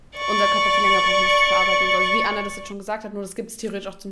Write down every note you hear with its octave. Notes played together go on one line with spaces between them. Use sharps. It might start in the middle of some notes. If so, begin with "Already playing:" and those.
D5 C#6